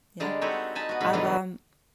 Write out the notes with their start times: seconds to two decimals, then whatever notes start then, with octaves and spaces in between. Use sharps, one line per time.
0.20 D3 G3 G#3 D4 D5 A#5
0.41 C4 D#4 F#4 A4 B4 C#5
0.75 D#4 D#5 G#5 A5 B5
0.89 B3 F#4
1.00 G#2 B2 B5
1.13 B2 D3 E3 F#3 G3 B3